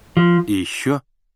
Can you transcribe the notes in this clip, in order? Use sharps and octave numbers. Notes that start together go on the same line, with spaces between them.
F3